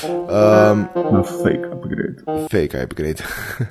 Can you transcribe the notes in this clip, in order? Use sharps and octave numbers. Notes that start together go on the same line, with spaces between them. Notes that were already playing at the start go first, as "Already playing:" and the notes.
D#3
F3
F3
F#3
F3
D#3
F3
F3
D#3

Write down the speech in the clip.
Um, na fake upgrade. Fake upgrade.